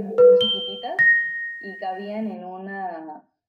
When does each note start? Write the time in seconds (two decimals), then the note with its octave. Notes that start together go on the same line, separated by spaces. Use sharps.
0.18 B4
0.41 G7
0.99 A#6